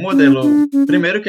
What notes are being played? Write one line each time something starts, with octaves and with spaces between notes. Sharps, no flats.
C#4
D4
C#4
D4